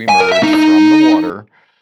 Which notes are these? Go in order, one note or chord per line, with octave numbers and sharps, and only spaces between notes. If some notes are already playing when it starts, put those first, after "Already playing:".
G#5
A#4
E5
D#4
D#4